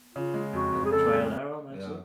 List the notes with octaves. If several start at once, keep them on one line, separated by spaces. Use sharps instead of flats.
C#3 F4
G#3
F2 F#4
F2
G#4
C#3 A4
G#3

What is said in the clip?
Und Trial Error, meinst ja, du?